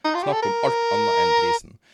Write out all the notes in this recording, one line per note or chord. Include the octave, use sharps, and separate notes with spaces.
D#4
F4
G4
A4
A#4